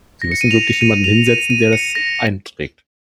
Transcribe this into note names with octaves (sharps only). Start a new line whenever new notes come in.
A#6
C#7
D#7
F7
D#7
F7
D#7
D#7
C#7
A#6